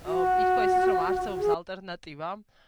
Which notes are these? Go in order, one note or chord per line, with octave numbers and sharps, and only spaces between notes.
F#4
G#4